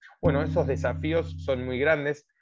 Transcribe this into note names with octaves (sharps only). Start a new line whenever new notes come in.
F2 D#3 C4 D4